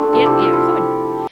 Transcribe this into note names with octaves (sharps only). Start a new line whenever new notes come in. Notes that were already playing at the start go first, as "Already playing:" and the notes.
Already playing: F3 A3 C4 D4
C3 F4 A4
E4 G4
F3 F4 A4
C4 E4
C3
F3